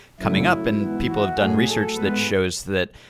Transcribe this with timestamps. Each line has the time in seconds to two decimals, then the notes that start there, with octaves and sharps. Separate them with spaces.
0.20 F#2 C#3 F#3 A3 E4
0.79 G#2 E3 B3
1.08 F#4
1.37 A2 F#3 A3 G#4
1.67 A4
1.96 G#2 G#3 B3 B4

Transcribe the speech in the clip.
coming up. And people have done research that shows that